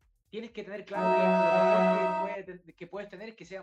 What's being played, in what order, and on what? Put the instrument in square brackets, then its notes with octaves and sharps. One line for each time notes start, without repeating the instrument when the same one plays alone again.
[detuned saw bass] F#3 [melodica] D#4 [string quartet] E5